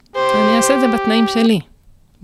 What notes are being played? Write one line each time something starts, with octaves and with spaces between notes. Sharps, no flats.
G4 C5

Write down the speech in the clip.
אני אעשה את זה בתנאים שלי,